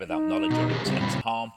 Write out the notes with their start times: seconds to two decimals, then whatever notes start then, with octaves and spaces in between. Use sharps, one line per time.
0.09 D#4
0.50 B2
0.71 D#3 D4 G4 G#4
0.86 C#3 G3 C4
1.00 A#2 C#3 G3 B5